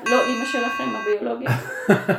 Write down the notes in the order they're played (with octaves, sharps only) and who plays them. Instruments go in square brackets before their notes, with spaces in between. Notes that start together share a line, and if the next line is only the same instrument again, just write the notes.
[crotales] C#6 G6 B6 D#7 F7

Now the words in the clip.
לא אימא שלכם הביולוגית,